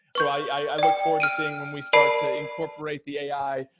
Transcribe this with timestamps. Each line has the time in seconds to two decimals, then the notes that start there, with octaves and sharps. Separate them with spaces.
0.15 B4 C#6 G6
0.78 D5 G5
1.20 F6 D7 D#7
1.93 A#4 D5 A5 B5 C7 D7